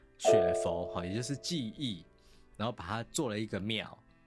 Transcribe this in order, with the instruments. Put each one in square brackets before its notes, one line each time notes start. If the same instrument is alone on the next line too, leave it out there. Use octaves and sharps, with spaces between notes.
[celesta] F4 A4 C#5 D#5 E5 F#5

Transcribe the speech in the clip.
雪佛，哈，也就是记忆，然后把它做了一个庙。